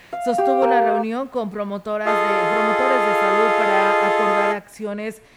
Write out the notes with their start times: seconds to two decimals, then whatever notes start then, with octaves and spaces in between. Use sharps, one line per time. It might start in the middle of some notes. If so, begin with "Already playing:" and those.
0.13 F5
0.38 G4
0.62 A#3
2.06 F4 G#4 A4 D#5 F5